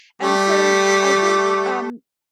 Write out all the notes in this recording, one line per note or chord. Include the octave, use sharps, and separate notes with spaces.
G3 A3 D6